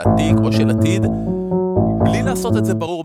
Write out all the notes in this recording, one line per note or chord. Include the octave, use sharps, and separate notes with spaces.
A1
A2
A2
A2
A1
F#3
F#3
A1
A1
F#3
A2